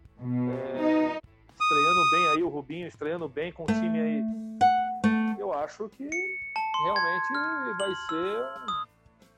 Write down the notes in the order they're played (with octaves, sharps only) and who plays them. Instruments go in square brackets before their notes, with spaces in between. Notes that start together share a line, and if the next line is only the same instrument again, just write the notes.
[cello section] B2
D#4
[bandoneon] D#6
[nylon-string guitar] A3
F#5
A3
[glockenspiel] C#7
A5
C6
G#6
F6
F#7
E6
D#6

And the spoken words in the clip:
é, estreando bem aí, o Rubinho estreando bem com o time aí. Eu acho que realmente vai ser um